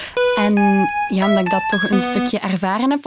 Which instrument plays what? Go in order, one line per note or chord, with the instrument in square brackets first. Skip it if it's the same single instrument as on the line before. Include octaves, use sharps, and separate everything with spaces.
[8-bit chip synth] B4
G#5
E5
A5
G#6
B3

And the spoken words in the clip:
En ja, omdat ik dat toch een stukje ervaren heb.